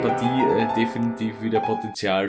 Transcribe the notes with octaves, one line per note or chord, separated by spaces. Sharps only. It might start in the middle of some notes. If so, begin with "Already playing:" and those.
Already playing: C#2 C3 E3 G#3 B3
G5
G#5
A#5
A5
G#5
A5
G5
G#5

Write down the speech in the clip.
Partie äh, definitiv wieder Potenzial